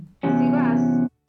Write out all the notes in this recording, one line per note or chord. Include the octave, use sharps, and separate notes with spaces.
E2 C3 F#3 C#4